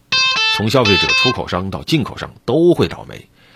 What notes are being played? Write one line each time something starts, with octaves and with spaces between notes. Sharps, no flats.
C5
A4
A4
C5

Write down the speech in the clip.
啊，从消费者、出口商到进口商都会倒霉。